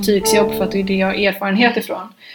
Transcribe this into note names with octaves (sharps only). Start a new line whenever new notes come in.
D2 D3 A3 A4